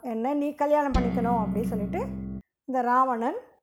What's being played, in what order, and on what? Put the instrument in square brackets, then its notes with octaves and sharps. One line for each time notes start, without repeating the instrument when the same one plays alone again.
[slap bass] C2 A2 [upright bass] F#3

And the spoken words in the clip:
என்ன நீ கல்யாணம் பண்ணிக்கணும்? அப்படின்னு சொல்லிட்டு இந்த ராவணன்